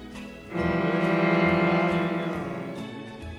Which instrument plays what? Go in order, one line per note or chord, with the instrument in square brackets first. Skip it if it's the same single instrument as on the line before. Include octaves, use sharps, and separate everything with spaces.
[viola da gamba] E3 F3 G3